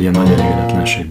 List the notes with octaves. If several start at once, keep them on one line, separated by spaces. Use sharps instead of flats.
F#2
C3
A#2